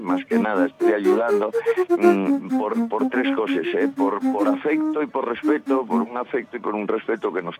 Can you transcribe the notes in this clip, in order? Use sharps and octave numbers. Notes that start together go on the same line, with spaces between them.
C#4
A#3
C#4
F4
F#4
G#4
A#4
A#4
F#4
F4
F4
C#4
C4
A#3
C4
C4
C#4
C#4
F4
C#4
C#4
C4
D#4
C#4
D#4
D#4
C#4
A#3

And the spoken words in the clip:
más que nada, estoy ayudando mm, por, por tres cosas, ¿eh? por, por afecto y por respeto, por un afecto y por un respeto que nos